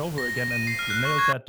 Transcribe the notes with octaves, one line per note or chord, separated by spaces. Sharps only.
A#6
A#6
D#7
C7
F6
F#6
C#6
G#6